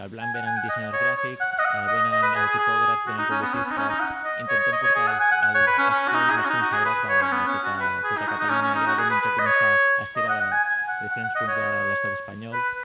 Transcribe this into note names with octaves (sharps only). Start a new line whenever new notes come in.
G#5
F#5
G#5
F#5
D#5
C#5
C#5
F#5
F#5
D#5
F#5
D#5
D#5
B4
G#4
G#4
G#4
F#4
D#4
C#4
B3
C#4
B3
D#4
C#4
D#4
F#5
D#5
C#5
C#5
D#5
C#5
G#4
F#5
G#5
F#5
F#5
C#5
B4
C#4
C#4
F#4
D#4
G#4
F#4
C#4
D#4
F#4
G#4
B4
C#5
C#4
B3
C#4
F#4
B4
G#4
D#4
F#4
D#4
C#4
C#4
D#4
F#4
G#4
B4
B4
D#5
C#5
D#5
F#5
F#5
G#5
G#5
F#5
F#5
F#5
D#5
C#5
B4